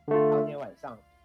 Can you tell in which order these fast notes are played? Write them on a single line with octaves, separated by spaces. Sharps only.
D3 A3 F4